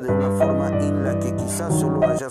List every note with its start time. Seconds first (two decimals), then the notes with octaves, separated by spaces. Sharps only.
0.08 G2 B4
0.40 E3 D#5
0.72 G2 D5
1.05 E3 D5
1.38 G2
1.70 D#3 F#3
2.02 D#5